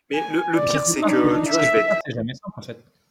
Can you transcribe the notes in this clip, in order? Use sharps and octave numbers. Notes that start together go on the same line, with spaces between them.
G#5
D5
D4 D#4
E5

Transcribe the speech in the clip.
Mais le, le pire, c'est que, tu vois, je vais être... C'est jamais simple, en fait.